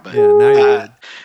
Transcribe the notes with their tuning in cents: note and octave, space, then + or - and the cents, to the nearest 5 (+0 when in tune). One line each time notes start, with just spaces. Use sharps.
G#4 +0